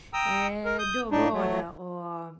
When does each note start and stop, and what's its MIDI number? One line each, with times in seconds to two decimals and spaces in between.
0.14 0.47 79
0.14 0.47 82
0.14 0.47 87
0.14 0.47 88
0.65 0.77 70
0.79 1.01 87
0.79 1.01 91
1.11 1.28 45
1.11 1.28 62
1.11 1.28 63
1.32 1.60 54
1.32 1.60 57